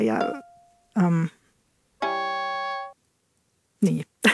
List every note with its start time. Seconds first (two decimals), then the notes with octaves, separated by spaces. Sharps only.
0.21 F5
2.02 G3 E4 C#5 G5 G#5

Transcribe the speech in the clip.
Ja, um, niin.